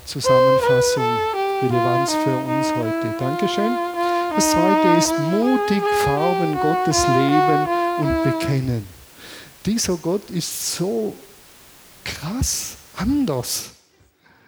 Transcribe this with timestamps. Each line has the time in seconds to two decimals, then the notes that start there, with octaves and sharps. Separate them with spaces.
0.25 C5
0.62 B4
0.99 A4
1.36 G4
1.73 F4
2.10 D#4
2.47 D#4
2.85 E4
3.22 F4
3.96 F4
4.33 D#4
5.07 E4
5.44 G#4
5.82 G#4
6.19 G4
6.56 F#4
6.93 F4
7.30 F#4
7.68 F4
8.04 E4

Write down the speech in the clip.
Zusammenfassung Relevanz für uns heute. Dankeschön. Das zweite ist mutig Farben Gottes leben und bekennen. Dieser Gott ist so krass anders.